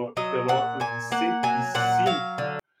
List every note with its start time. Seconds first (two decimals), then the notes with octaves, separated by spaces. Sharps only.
0.17 F#3 D#5
0.48 A#2 F#5
0.80 A#2 G#5
1.12 A#3 F#5
1.43 F#3 G#5
1.75 A#2 F#5
2.06 F#3 F5
2.38 D3